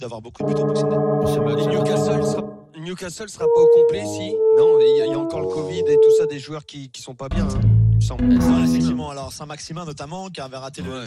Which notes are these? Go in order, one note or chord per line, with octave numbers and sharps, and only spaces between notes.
D3 G#3
A#4
G#2
A4
E4
F#2
A4
G2
A1
B3
E2